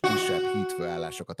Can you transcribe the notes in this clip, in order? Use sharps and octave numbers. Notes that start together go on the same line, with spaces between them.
F#4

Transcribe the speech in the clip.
kisebb hídfőállásokat